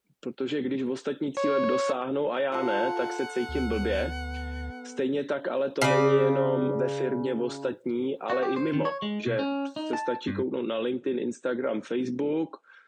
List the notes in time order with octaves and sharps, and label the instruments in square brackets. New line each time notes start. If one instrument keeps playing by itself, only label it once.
[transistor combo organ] C#5
[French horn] F4 [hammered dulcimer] A4 A#5 C6 [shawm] F#5
[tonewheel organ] D2 [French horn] B3
[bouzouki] C#3 D5
[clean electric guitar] F#4
G4
C5
D#3
C#5
G#3
B2
C#4
D#4
A5
G2